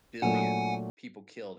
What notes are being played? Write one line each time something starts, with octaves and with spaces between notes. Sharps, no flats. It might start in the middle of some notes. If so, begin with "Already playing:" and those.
A#2 F#3 A3 D4 F#5 G#5